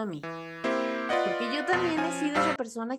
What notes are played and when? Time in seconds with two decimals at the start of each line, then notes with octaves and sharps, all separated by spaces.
0.23 E3
0.64 A#3 C4 E4 G4 C5
1.09 F4 B4 D5 D#5 F#5
1.72 F2 B2 F4
1.97 F3 C#4 G#5
2.34 A#1 F2 G3 C5 F5 E6